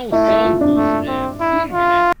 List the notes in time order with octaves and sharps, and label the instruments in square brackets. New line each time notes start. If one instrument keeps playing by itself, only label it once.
[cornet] A3 [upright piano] E4
[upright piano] E4
F4
D4
[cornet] A3
C4
E4
F4